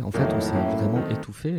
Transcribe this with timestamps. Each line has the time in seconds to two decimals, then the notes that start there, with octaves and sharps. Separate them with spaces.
0.14 F2 A2 D#3 F#3 A#3 D#4
0.54 F#3 A#3 C#4
0.96 D#3 A3 C4 D#4